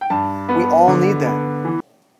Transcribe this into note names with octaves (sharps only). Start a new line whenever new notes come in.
G5
G2 A5
B3
D3
B3
E3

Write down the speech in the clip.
We all need that.